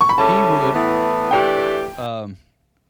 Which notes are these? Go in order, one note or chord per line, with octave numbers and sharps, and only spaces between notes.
C#6
B5
C#3 G3 C#4 E4 A4 A5
A2 E3 B3
E3 A3 D4 G4 G5